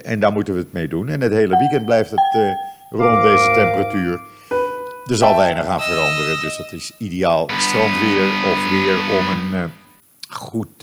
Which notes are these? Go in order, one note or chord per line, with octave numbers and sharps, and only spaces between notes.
F#5
G5
D2 G#2 A#4 F5 D6
B4
E5 G5 A5
D#5 E6
G2 B3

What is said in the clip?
En daar moeten we het mee doen. En het hele weekend blijft het rond deze temperatuur. Er zal weinig aan veranderen, dus dat is ideaal strandweer of weer om een uh, goed